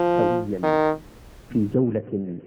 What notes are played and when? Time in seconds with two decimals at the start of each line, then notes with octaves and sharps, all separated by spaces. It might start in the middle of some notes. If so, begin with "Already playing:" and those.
Already playing: F3
0.63 D#3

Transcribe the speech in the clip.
سويا في جولة